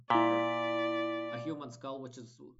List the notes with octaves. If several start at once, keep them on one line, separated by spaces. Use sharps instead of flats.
A#2 E4 D5 B6